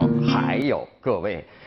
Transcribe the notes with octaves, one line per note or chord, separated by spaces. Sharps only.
A#2 D3
C4